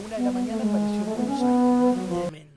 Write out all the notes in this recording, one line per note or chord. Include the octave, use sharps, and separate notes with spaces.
B3
B3
A3
G#3
A3
B3
C#4
B3
F#3
F3